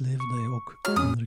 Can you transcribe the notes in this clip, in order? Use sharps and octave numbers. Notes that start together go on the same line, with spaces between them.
C#6
G#3 F#4 C#5 F6
F2 C#4 D#6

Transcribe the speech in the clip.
leven, dat je ook andere